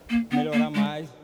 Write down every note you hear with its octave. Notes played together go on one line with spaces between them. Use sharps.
A#3
B3
A#3
G#3